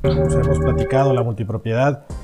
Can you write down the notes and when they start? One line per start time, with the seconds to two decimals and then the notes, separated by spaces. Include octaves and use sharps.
0.04 D#2 C#3 G4 C#5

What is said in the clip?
O sea, hemos platicado la multipropiedad.